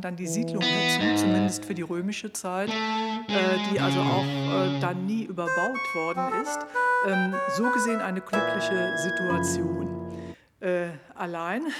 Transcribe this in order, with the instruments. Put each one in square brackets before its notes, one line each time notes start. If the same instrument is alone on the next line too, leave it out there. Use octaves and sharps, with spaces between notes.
[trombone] E3
[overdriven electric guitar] B3
[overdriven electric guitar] G#2 [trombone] D#4
[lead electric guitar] A3
G#3
C#3
[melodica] C5
C#6
C4
A4
D4
B4
G5
C#5
B4
E5
[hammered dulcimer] A#2 E3 [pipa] E5 [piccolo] G#6
[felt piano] F#1 F3 B5